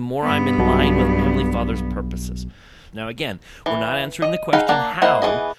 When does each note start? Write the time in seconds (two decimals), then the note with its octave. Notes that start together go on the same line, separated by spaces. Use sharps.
0.23 G2 B3
0.58 B1 B2
3.66 E3
4.22 D#5
4.53 D#4 G#4 F5 F#5 B5
4.69 A#3 D4 F#5
5.02 A#3 E4 C5 D#5 F#5
5.22 E3 B3 C4 G#4 D#5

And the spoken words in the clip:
more I'm in line with Heavenly Father's purposes. Now, again, we're not answering the question how,